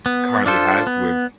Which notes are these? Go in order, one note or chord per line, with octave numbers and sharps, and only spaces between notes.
B3
D4 F4 A4 C5
B3